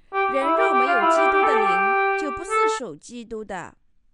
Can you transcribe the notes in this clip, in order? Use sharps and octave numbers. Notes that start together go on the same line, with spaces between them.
G4
E4
G4
G4
F4
E4
G4
G4
A4
G4
A4